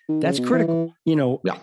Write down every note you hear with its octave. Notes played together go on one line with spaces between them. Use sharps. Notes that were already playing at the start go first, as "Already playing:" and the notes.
D#3
C#3
B2
E3
E3